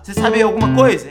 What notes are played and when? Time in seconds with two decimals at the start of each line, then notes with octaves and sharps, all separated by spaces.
0.17 A3
0.61 C3